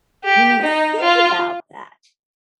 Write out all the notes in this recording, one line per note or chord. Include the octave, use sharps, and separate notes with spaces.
G4
D#4
F4